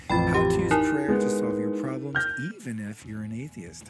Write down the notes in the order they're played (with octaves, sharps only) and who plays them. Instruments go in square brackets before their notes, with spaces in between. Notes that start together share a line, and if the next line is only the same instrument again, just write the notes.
[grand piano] A1 F2 [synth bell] G5 B5 A6
[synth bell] G4
D#4 E4 A#4
[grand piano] G#3 B3
F6 G6 A#6